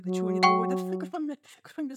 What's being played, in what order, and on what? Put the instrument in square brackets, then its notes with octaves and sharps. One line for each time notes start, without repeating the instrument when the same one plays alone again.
[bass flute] F#3
[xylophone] F#5 G5 C#6